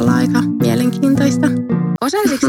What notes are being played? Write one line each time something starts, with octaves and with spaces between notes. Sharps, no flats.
A#2 F3 A#3 D4
D3 F#3 A#3
A#2 F3 B3
D3 F3 A#3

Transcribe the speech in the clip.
olla aika mielenkiintoista. Osaisitko